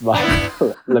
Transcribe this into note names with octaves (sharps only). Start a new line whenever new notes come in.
B3 D4 E4